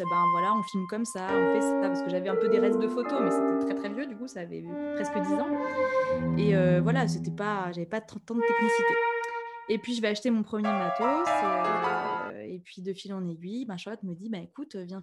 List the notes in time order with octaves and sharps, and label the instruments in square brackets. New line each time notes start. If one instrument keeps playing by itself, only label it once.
[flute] C6
[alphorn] C#4 [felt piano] A#4
[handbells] A4 A#4
A3 B3
F4
D4 D5 G#5 D#6 E6 C7
C#4 G4 A#4 E5
[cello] D4
C5
E2
[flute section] A#4
[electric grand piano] C#5 E5 F5 G5 D6
F5 A#5 B5 D6 E6
D#4 D5 E5 F5 G#5 B5
D6
A3 F#4 G#4
F#5 A5 B5 D#6 F6